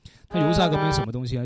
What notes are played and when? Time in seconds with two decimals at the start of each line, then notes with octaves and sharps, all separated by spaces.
0.32 G#3
0.73 G3